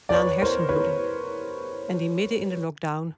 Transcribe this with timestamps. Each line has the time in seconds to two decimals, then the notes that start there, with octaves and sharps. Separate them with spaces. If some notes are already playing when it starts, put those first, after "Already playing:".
0.09 D5
0.14 B4 C#5
0.42 A#4 C5
0.69 B4 C#5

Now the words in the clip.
na een hersenbloeding en die midden in de lockdown